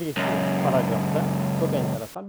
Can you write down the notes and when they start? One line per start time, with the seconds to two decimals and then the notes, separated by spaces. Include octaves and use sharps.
0.17 C#2 F#2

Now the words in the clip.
geçiyor paragrafta. Çok enteresan.